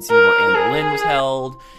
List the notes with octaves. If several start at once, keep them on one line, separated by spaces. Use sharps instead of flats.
A#4
G#4